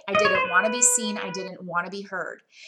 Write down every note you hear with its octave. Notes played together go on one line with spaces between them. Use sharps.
D#5
C#5
C5
B4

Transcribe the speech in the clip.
I didn't want to be seen. I didn't want to be heard.